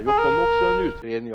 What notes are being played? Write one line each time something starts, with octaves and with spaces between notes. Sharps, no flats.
G#4
A#4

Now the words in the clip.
Jag kom också en utredning